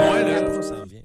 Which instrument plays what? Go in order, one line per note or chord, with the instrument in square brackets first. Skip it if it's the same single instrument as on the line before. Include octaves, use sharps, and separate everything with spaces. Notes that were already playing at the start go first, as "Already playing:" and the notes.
Already playing: [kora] D#3 G3 D4 G4 [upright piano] D#5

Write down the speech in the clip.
Moi, là, vient.